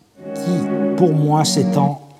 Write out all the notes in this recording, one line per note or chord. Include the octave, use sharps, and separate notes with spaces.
D#3 G#3 C#4 F#4
D#3 F#3 A#3